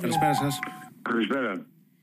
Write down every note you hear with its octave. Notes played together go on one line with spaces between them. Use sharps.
G5 G#5
F#5 C6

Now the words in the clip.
Καλησπέρα σας. Καλησπέρα.